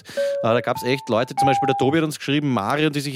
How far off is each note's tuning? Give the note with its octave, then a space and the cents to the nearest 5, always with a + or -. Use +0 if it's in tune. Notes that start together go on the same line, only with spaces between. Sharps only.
C#5 +20
A5 +10
G5 +35